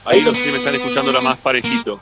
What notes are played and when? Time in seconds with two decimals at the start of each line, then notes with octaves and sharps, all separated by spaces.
0.13 A#3
0.35 B3
1.64 A#3